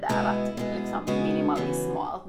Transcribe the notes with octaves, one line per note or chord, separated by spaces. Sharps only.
B2 G#3 B3 E4
B2 G#3 B3
C#3 G#3 B3 F#4
C#3 E3 B3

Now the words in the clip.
där att liksom minimalism och allt